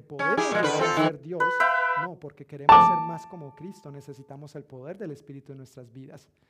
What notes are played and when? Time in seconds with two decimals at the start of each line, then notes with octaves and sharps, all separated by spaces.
0.19 C#4
0.37 E4 G4 G#4
0.52 A#2 G#3
0.63 D3 B4
0.79 C4 F4 A4
0.97 D#3 E3
1.40 B4
1.60 B4 E5 F5 G5
2.69 A5 D6